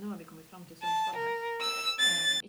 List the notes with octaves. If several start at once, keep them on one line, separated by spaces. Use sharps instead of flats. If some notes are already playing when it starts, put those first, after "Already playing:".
A5
A#4
E6
A6